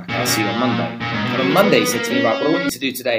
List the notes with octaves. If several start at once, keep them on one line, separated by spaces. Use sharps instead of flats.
A#2
B2
A#2
A#2
G#2
B2
F#3
A#3
B3
B3
A#3
C#4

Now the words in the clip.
Okay, I'll see you on Monday. And on Monday, he said to me, Right, what I want you to do today